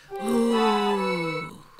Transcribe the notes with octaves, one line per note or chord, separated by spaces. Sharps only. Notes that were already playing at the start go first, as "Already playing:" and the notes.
G4 C5
F#5 G#5 A5 B5 D#6 E6
B4 E6 C#7